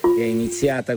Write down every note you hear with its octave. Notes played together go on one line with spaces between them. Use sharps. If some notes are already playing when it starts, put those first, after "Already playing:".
F4